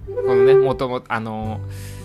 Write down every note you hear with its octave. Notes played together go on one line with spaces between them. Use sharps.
G4
B4
G4